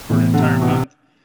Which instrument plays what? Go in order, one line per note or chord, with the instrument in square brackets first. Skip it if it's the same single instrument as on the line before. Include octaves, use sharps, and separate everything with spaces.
[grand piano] A2 E3 B3
[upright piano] D3
C3
B2
C3